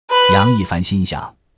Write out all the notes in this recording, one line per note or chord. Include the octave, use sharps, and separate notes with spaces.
B4